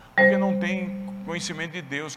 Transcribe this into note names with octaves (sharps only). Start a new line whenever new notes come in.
G3 C5